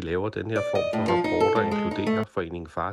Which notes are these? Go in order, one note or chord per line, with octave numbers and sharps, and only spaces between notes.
D5
D#5
A2
F3
D#4
A4
G#2
G#3
D#4
A3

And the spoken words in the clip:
laver den her form for rapporter, inkludere Foreningen Far.